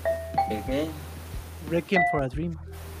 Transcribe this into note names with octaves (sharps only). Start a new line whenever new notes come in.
E5
G5
F5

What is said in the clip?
Ok. Requiem for a Dream.